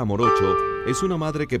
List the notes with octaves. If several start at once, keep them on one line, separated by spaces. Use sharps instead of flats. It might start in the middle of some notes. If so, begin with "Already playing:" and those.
G4 A4 D6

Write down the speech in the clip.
Amorocho es una madre que